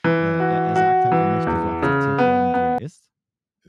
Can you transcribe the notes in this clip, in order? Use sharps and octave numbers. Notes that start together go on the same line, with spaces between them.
E3
F#4
F#4
E3
E2
C#3
B3
B3